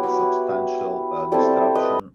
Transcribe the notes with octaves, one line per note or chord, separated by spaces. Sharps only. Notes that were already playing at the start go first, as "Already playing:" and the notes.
Already playing: F#3 B3 E4 G4 B4
G3 C4 E4 A4 C5
B4 D#5